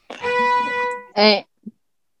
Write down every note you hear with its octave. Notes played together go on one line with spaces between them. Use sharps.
B4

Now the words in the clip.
Eh.